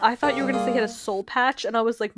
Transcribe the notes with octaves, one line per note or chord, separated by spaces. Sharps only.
C#3 G4 A#4
G3
A#3 F4 G#4